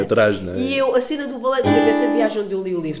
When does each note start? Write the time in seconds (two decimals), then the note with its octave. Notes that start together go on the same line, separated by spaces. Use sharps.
1.64 D4 E4 G4 G#4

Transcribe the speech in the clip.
atrás, não é? E eu, a cena do balé, por exemplo, essa viagem onde eu li o livro